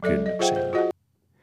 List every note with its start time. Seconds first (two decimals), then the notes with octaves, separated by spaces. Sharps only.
0.03 F#3 A4 D5 E5
0.26 D#5
0.39 F4 G#4 C5 E5 F#5 G5
0.56 C5
0.73 F4 F#4 G#4 D#5 F#5